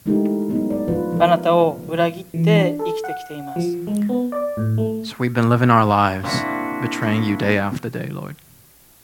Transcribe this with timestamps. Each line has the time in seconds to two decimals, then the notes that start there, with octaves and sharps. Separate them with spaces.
0.06 G#3 A3 D#4 E4 G4 A#4
0.49 F#3 A3 B3 D#4
0.70 D5
0.88 F3 F4 B4
1.12 F3 A#4
2.34 E3
2.56 D4
2.79 A4
3.04 F#5
3.56 F3
3.87 G#3
4.09 B3
4.32 D5
4.57 A2
4.78 A3
6.23 A#3 C4 D4 E4 F#4